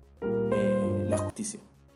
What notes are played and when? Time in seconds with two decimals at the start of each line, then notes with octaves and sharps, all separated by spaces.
0.22 A#2 G3 A#4
0.52 C5
0.81 G2 F3
1.12 D#5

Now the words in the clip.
eh, la justicia.